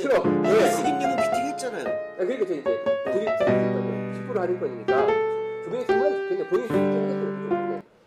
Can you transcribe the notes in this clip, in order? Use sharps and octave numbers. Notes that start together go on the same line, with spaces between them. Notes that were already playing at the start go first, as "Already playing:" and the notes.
D3 F3 G#3
E5
F5
F#5
F5
E5
F5
D#5
C#5
C#5
D#5
E5
D5
B2 G3 D#5
G4
G#4
A4
G4
D3 G3
F4